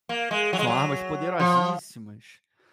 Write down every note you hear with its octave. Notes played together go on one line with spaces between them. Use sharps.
A#3
G#3
F#3
G#3
F#3
F3